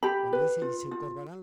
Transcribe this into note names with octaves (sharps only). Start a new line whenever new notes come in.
G4 B5
B4
F4
F4